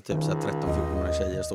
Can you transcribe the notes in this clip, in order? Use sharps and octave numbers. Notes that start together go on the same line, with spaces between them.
C#2 D#3
D#2 D#5